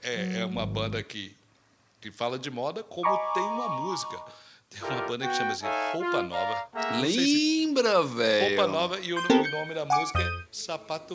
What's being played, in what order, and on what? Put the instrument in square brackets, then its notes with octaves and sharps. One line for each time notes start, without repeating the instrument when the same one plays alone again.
[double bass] F#3
G#1
[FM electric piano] D#5 G#5 A#5 B5 C#6 D6
[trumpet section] E4 F4 G4 A4 A#4 D5
B3 F#4 G5
D#4 A4 C#5 E5 F5 G#5
F4
D5 F5 A#5
A3 A#3 G#4 E5 F#5 A#5
[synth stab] C6 G6
B3 C4 G4 A4 A#4
G6 C#7
F#5 G#5 D6 C#7
F2 D#6 G6 D#7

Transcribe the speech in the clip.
é, é uma banda que, que fala de moda, como tem uma música. Tem uma banda que chama-se Roupa Nova. Sei se- Lembra, velho? Roupa Nova e o, o nome da música é Sapato